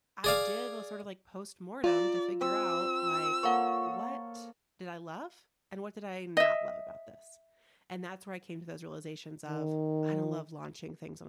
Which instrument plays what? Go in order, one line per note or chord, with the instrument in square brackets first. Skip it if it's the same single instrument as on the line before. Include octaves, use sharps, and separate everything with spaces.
[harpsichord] G#4 D5 F5
[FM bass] F4 [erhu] D5 [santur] A#5 E6
[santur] C4 [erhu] E6
[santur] A#3 A4 C#5 [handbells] F#5 C#6
[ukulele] D#5 E5
[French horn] D#3